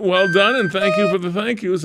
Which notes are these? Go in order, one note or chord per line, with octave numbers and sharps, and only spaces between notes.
G6
D#5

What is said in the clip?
Well done, and thank you for the thank yous.